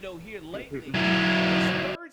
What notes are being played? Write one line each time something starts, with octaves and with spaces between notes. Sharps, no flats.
F#3 E4